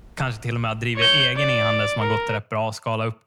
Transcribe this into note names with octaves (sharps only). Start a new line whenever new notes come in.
C#5 G6
D5
A#4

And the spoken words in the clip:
Kanske till och med har drivit egen e-handel som har gått rätt bra, skala upp